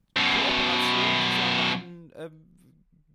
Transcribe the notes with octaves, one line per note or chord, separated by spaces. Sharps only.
F#2 B2